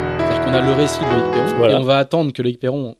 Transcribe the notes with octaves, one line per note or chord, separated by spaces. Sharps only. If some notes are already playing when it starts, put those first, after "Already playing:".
Already playing: E1 E2 D3 F#4
E4
F#4
E4
G#4
G#2 E3 B3 F#4
G#4